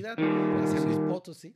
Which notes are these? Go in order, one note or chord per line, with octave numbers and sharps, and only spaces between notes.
D#3 G3